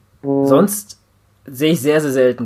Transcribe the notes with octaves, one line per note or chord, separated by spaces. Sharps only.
C#3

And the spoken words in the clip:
sonst sehe ich sehr, sehr selten.